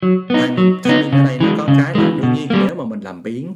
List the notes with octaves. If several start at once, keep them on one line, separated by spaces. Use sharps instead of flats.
F#3
B3 D#4
F#3
B3 D#4
C#3
E3 G#3
C#3
E3 G#3
B2
G3 A#3